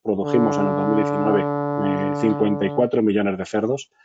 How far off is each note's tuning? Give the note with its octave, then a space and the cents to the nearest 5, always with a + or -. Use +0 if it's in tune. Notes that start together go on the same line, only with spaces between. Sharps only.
D3 -30